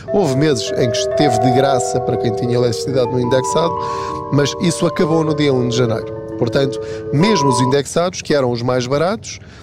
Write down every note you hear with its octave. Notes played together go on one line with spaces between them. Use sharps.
G4 E5
G4
B4
G4
G4 D#5
G4 D#5
G4 D#5
G4 E5
F#5
G4 F5
B4
B4
G4
B4
G4
G4
G4
A#4
A#4
A#4
D#4
A#4 A5
D#4 B5
G4
D5 B5
A#4 C#6
A#4 C6
G4 C#6
D#4
D5
A#4
G4
D5
E4 C6
A4
E4
C#5
E4
A4
A4
C#5
E4
E4
E4
C#5
A4
E4
C#5
A4
G4 B5
C6
D5 B5
G4 A5